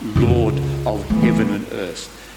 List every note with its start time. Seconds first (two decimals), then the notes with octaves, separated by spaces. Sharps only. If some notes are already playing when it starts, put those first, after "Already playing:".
0.16 F2 C#3 F4
0.47 C#2
1.10 E3 A3 B3